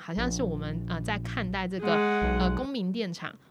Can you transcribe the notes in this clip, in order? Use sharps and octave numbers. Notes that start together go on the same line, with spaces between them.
A#1
G#3 F#5
B1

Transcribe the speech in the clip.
好像是我们呃在看待这个呃公民电厂。